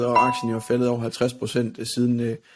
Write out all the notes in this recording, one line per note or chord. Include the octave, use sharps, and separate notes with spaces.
F#5 B5